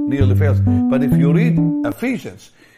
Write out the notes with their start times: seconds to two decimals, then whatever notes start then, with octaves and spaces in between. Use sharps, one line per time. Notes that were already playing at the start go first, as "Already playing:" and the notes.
Already playing: D4
0.21 G2
0.67 B3
1.12 E3
1.57 D4